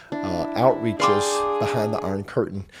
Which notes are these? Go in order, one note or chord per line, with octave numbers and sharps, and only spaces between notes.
D4 E4
D4 G#4 D5 F5 G5 C6 D6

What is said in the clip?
uh, outreaches behind the Iron Curtain.